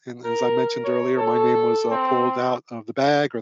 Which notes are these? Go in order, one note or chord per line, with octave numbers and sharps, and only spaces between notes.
A#4
C#5
A4
C4